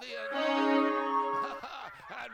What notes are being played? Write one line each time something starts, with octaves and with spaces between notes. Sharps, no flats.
C#5
C#4 D#4
G#4
C#6
A#5
C#5